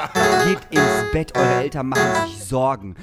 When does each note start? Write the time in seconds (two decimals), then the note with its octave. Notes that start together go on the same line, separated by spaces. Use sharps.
0.15 F#3 A4
0.20 A2 G#4
0.32 F#4
0.40 G#4
0.76 A2 F#3 G#4
1.35 B2 F#3
1.95 A2 F#3 G#4
2.15 E4